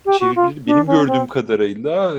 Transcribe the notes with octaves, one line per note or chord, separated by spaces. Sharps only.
G4
F#4
F4
D4
C#4
C4